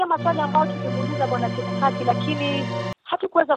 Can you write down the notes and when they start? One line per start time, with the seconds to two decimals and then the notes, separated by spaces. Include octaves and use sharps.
0.15 A#2 F#3 D5
0.87 C6
2.32 A#5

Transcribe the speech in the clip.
ya maswali ambayo tulimuuliza Bwana Chebukati, lakini hatukuweza